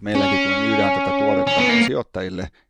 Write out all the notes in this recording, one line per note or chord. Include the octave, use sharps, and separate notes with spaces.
C#4
C#4
B3
A#3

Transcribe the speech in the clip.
meilläkin, kun me myydään tätä tuotetta meidän sijoittajille,